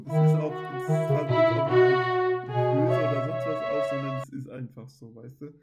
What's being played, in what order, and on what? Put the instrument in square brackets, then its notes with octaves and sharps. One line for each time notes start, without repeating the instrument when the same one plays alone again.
[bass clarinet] D#3 [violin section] E4
[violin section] F#4
[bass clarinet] D#3 [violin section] E4
[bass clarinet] C#3
[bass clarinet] B2 [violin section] E4
[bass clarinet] A#2
[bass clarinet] B2 [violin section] F#4
[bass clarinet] B2 [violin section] G#4
[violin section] C#5 E5
C#5 E5